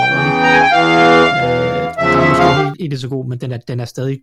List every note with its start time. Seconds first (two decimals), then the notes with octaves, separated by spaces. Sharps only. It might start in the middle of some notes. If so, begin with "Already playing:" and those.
Already playing: G5
0.08 E2 C#3 E3
0.43 A#5
0.52 G#5
0.62 G5
0.72 E2 E3 F5
1.34 E2 E3
1.98 E2 C#3 F3 E5
2.18 E5
2.39 F5
2.56 G4